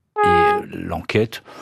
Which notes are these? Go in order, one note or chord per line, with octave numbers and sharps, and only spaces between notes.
G#4